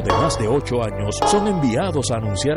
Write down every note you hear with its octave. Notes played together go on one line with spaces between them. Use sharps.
C#5
G#4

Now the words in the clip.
de más de ocho años, son enviados a anunciar